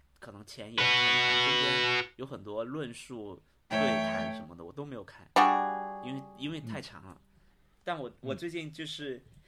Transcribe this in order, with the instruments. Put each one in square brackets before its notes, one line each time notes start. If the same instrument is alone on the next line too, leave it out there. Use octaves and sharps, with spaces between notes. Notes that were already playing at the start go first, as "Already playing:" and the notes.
[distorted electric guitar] F#4 B4
[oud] F#2 E3 E5 [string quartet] A3 [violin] C#5 G5
[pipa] G3 D4 F#4 G#4